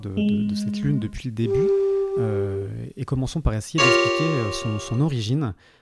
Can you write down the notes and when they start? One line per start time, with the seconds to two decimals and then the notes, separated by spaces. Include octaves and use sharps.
0.17 G#3
1.43 G4
3.78 F4 G4 A#4 C#5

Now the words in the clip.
de, cette Lune depuis le début euh, et commençons par essayer d'expliquer euh, son, origine.